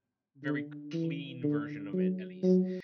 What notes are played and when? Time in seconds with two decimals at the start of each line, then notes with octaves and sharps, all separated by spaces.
0.44 D3
0.93 E3
1.43 D3
1.93 F#3
2.43 F#3